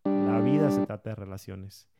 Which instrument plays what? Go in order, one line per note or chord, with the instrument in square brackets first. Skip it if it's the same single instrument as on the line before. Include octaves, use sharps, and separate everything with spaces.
[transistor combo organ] G3 D4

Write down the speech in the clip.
La vida se trata de relaciones.